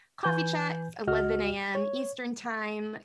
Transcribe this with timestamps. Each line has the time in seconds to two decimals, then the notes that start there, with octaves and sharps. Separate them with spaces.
0.24 E3 B4 G#5 G6
1.07 C#2 F#4 D#5 F6
1.75 C#5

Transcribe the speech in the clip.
coffee chat, 11 a.m. Eastern Time.